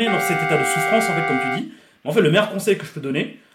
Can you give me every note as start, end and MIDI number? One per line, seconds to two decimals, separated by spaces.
0.06 1.55 67
0.06 1.55 77
0.06 1.55 78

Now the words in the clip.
est dans cet état de souffrance, en fait, comme tu dis, en fait, le meilleur conseil que je peux donner,